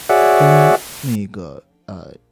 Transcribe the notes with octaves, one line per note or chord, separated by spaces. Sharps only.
F#4 G#4 C#5 D5 E5 F#5